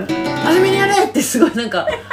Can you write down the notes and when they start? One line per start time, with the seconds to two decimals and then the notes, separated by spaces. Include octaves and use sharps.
0.09 F#3 B3 E4
0.24 C3 D4
0.36 C#4
0.41 F3 A#3 E4
0.56 C3
0.73 F3 A#3